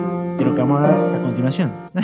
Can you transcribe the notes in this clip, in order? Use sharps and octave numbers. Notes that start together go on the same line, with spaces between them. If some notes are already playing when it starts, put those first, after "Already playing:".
Already playing: F3
D3
F3 A#4 D5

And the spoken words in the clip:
de lo que vamos a hablar a continuación.